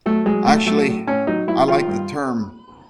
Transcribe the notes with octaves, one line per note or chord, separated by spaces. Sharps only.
F#3 A3
F#3 G#3
A2 A3
F#3 A3
A2
A2 C#4
F#3 D#4
F#3 E4
D#3 F4
G2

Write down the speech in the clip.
Actually, I like the term